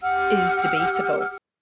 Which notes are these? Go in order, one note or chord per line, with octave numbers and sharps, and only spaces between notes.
G4 F#5 E6 F6